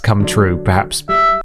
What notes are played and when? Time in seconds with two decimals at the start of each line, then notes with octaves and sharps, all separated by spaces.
0.20 D3 F#3 D4
1.09 G3 E5